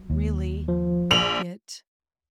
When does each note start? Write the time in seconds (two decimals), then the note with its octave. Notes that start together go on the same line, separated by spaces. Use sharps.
0.10 D#2
0.68 F3
1.11 A#1 F7 F#7